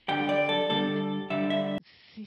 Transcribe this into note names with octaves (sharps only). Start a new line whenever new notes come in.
G2 D3 G3 G5
D5
A4
G2 D3 G3 A4
G2 D3 G3 E5
E5